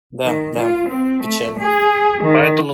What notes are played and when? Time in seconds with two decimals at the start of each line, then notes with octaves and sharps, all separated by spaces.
0.24 D#3
0.59 F4
0.90 C4
1.25 A3
1.61 G#4
2.23 D#3